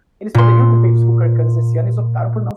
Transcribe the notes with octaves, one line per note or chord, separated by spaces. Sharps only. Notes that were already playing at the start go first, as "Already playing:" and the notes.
A#2 C6